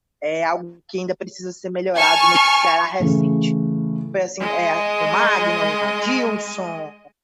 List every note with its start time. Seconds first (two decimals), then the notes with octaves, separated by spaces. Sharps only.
1.95 G#5 A5 C#6 F6
3.00 C#3 E3 A3
4.40 G#3 D#5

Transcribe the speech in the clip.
é algo que ainda precisa ser melhorado nesse Ceará recente. Foi assim é, com Magno, Adilson